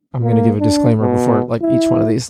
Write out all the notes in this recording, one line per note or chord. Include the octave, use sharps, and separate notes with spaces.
A#3
D4
B2
E4